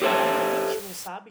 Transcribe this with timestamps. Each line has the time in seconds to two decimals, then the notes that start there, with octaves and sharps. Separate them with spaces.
0.02 G4 A4 C5 C#5 E5 A5